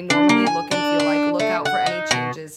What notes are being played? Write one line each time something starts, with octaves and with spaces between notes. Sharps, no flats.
D4
A#3
G#5
D4
D4
A3
F#5
D#4
B2